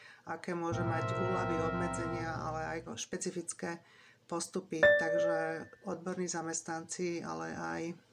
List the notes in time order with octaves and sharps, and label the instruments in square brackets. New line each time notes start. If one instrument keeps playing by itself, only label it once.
[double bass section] B1 F3 [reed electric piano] A2 [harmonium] C4 A#4 [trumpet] E5
[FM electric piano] D5 [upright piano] A6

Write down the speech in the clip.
aké môže mať úlavy, obmedzenia, ale aj špecifické postupy. Takže odborní zamestnanci, ale aj